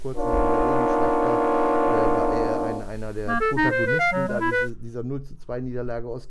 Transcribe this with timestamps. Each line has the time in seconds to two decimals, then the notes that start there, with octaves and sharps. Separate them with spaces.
0.16 B3 D4 D#4 F4 A#4 C#5
3.28 A#3
3.41 A4
3.57 D#4
3.71 C5
3.87 B4
3.99 F5
4.12 F#3
4.28 G#3
4.40 E4
4.52 B4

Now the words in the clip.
kurzem in der Regenschlacht, da äh, war er ein, einer der Protagonisten da diese, dieser 0 zu 2 Niederlage aus